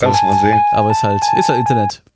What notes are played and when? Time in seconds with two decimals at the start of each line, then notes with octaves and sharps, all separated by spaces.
0.06 A5
0.14 G#5
0.33 G#5
0.53 G#5
0.90 A5
1.22 G#5
1.28 A5
1.66 G#5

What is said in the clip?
Kannst so. mal sehen. Aber ist halt, ist halt Internet.